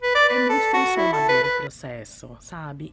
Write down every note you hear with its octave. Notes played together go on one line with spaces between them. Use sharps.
B4
D5
B4
A4
F#4
E4
A4
B4
B4